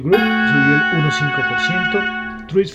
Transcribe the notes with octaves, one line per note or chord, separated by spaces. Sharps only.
A3 F#4 G5 G#6